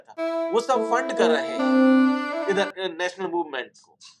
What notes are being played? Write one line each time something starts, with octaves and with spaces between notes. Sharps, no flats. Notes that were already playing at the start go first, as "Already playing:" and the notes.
E4
A3 E4
A#3
C4 D4
E4
D4